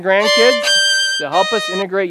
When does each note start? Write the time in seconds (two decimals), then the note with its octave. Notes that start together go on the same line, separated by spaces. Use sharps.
0.21 D5 C6
0.64 G6
1.34 D#5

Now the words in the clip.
grandkids to help us integrate